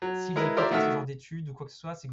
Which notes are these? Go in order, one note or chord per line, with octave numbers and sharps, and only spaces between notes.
F#3
G#3 E4 A#4 B4
F4 G4 A#4 C5 D5 E5
D#3 A3 F#4 E5 E6 F6